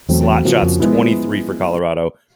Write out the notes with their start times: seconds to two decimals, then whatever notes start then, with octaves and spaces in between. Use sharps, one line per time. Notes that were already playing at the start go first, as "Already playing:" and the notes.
0.09 E2 F#3 A3 C4
0.45 C#3 F3 A#3 C#4 F#4
0.62 F2
0.80 F3 G#3 B3 E4